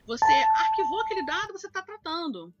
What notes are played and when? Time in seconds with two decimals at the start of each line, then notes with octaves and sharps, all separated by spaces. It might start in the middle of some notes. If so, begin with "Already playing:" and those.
0.22 A5